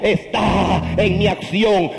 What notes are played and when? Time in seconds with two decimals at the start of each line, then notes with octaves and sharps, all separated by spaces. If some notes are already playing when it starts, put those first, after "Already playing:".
0.47 E1 E2 B2 C4
0.58 B3
0.71 A3
0.82 B3